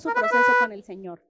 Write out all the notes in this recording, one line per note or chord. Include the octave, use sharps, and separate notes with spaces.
A#4
B4
E5
B4